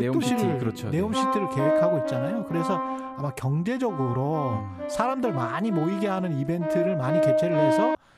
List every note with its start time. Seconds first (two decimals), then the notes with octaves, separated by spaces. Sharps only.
0.22 B3
1.13 C4
1.59 D#4
2.05 C#4
2.50 C4
3.88 C4
4.34 C4
4.79 D4
5.25 E4
5.70 E4
6.62 D#4
7.08 D#4
7.53 D#4